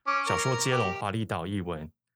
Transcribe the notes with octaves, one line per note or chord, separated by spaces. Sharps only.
C#4 D6
A#4
G4